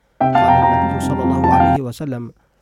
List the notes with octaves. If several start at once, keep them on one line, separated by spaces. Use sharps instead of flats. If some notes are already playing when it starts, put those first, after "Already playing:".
C3 E5 G5
F5 A5
F2
G5 A#5
F2 G5 A#5
G3
C3
F2
F2 A5
G5
F5